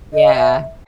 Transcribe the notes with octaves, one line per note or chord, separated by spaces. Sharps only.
D#5
E5